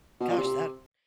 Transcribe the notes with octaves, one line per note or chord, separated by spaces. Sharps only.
B2
A#2
C3